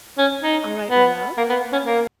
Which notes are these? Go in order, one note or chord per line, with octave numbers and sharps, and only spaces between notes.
C#4
D#4
B3
A#3
B3
C#4
A#3